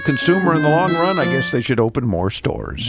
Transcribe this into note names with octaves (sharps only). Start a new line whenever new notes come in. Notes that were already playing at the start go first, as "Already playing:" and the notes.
Already playing: C#5
C#4
G3
D3
D#3 C5
D#3
D#3
E3 E5
F3 D5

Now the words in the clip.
consumer in the long run, I guess they should open more stores.